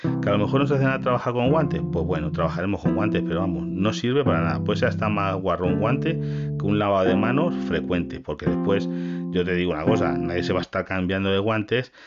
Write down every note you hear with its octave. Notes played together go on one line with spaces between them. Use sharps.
C2 C3 E3
E2 D3 F3
F3 B3 E4
G2 E3 B3
D2 D3 A3
C2 C3 G3 C4 F4
F3 C4 G4
C3 F3 C4 F4